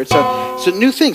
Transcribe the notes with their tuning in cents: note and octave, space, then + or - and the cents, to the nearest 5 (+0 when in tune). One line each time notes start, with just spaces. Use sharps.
C4 -45 F#4 +0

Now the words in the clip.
It's a, it's a new thing.